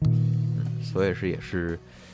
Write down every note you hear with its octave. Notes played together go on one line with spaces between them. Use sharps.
A#2 D#3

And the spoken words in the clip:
嗯，所以是也是